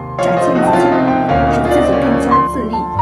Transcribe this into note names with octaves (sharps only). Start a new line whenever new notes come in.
F3 C#5 F5
F3 C5 D#5
C2 D#4 F#4
C2 C#4 F4
C2 C4 D#4
C2
A#2 A#3 C#4
C2 D#4 F#4
C#3 F4 G#4
D#4 F#4
C#3 C4
A#3 C#4
D#2
D#2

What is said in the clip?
展现自己，使自己更加自立